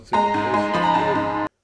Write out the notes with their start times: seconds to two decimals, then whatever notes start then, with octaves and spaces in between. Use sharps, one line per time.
0.13 G#3 A#5
0.34 G#2
0.54 G#3
0.74 F3 B5
0.84 A#5
0.94 G#2 A5
1.15 G#2